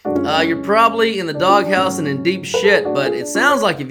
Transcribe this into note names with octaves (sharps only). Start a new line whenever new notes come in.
F#2 D3 G#3 D4 F#4
C#4 F4
D4
C#4
D4
C#4 F4
D4
G#2 F#3 A3 C#4
B4
A4
G#4
D4 F#4
F4 G#4
D4
C#4 F4
C#5